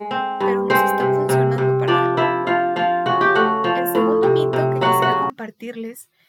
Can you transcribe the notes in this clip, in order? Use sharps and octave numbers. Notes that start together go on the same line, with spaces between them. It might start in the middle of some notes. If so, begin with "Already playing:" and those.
Already playing: G#3
C4
G2
G#3 C4 C5
C3
C3
C3
F3 D4 D5
F3 E4 E5
F3 F4 F5
F3 F4 F5
C#3 F#4 F#5
G4 G5
A3 F#4 F#5
F3
A2
C3
C3
F#3 F#4 F#5
F#4 F#5
C#3